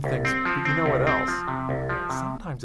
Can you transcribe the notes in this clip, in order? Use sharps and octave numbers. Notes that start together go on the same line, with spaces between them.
C2
C4
F3
C4
C2
C4
F3
C3
C2
F3
C3